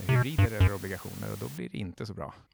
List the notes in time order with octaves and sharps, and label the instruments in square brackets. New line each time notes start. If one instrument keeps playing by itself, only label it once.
[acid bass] C3
B2
G2
F#2